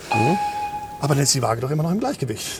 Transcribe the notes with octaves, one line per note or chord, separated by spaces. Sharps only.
G#5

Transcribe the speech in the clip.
Mhm. Aber dann ist die Waage doch immer noch im Gleichgewicht.